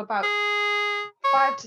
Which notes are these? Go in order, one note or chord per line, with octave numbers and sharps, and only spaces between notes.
G#4
C#5